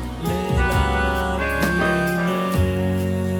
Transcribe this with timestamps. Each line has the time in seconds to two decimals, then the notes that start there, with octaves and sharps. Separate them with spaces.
0.24 G#4
0.58 B3 G4 B5 F#6
1.38 G#3 D4 C#5 G6
1.78 D#3 E3 G4 D#5
2.17 C#3 E3 G3 D5 D6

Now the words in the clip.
le lacrime